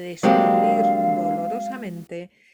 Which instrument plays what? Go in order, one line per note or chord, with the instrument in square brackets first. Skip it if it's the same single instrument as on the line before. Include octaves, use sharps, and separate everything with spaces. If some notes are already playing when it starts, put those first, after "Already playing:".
[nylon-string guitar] D3 A#3 G4 [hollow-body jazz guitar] F#3 G#3 C4 [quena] F5